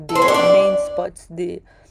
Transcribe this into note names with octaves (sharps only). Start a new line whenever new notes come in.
A4
C5
C#4
D4
D5